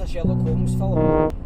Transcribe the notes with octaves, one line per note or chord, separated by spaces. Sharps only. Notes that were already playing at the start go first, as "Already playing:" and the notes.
B2 F#3
A#1 E2 D#3